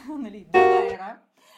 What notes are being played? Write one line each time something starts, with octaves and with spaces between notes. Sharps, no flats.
F#4 G4 A#4 F5